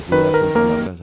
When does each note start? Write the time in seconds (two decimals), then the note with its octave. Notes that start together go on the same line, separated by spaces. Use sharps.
0.12 D#3 B4
0.34 A#4
0.55 A#3 A#4